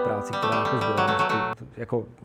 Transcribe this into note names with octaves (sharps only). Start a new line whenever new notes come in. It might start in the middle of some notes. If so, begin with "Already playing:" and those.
Already playing: G3 B3
G3
A3
G3
G3
G3
F#3
F#3 A3
F#3 A3
F#3 A3